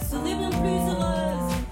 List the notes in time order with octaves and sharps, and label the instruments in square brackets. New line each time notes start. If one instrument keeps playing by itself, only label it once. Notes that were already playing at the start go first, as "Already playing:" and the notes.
[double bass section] D#3 [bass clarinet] B3
[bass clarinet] A#3
[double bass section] F3 [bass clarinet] A#3
[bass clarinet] F#3
[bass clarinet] F3 [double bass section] B3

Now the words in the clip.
serait bien plus heureuse.